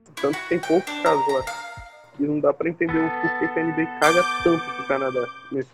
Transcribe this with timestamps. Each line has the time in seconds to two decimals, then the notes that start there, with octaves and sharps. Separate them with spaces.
0.17 E4
0.33 F#4
0.63 G5
0.87 D4
1.06 A#5
1.29 A#5
1.47 F5
2.89 B3 A4
4.02 D6 G6